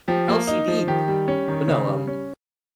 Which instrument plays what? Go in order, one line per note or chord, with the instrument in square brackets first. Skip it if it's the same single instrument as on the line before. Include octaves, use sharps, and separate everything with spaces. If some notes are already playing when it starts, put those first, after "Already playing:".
[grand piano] F3 G4
A#3
D#4
F3
D#3 G4
G3
C#4
D#3
C#3
G3
C#4